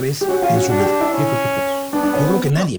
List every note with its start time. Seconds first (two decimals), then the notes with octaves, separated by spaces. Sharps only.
0.21 G4
0.28 C#4 F#4
0.42 F4
0.56 F#4
0.69 D4 F#4
0.80 G4
1.01 E4
1.11 C#4
1.93 B3 D4
2.03 D4
2.14 C#4
2.24 C4
2.34 B3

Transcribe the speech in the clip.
vez en su vida? Yo creo que todos. Yo creo que nadie,